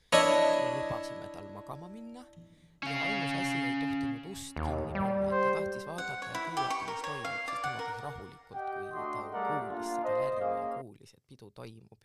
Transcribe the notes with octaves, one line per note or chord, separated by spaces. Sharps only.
D4 E4 C#5 D#5
C#4 F5
D#2
G3
C5
F#5
C#5
E4
G4
C#6
A#4
C#5
F5
D5
F#5
A#4
G4 D#5 F#5 G5
A3 D4 F#4 D#5 C6 D6
G3 A3 G#4 A#4 D5 F#5
A#3 D4 F4
C5 D#5
A#3 C#4 G#4 D#5 F5